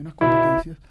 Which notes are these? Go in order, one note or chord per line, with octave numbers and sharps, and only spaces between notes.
B2 E4